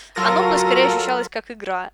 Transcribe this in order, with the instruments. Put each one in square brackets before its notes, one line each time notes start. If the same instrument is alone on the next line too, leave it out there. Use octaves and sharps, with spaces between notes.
[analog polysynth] F#3 F4 A4 A#4 A#6 D#7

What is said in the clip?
оно мной скорее ощущалось как игра.